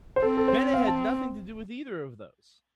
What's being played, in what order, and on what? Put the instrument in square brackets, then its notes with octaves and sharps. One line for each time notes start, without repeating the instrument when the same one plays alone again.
[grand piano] C5
[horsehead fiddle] C4 [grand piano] A4
[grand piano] A4
C5
F5
A5